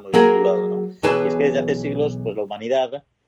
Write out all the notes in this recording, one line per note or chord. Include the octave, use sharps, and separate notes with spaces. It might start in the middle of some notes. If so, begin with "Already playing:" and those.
F#3 A#3 G#4 A#4
B1 B2 E3 G#4 B4 A5